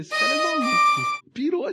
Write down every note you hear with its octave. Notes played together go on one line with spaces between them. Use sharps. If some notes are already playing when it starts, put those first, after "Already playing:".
D#5 D#6
D6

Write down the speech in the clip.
esse cara é maluco, pirou